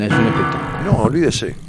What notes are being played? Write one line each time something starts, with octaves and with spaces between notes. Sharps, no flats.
E1 D2 C3 E3 F#6
D6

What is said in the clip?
Es un espectáculo. No, olvídese.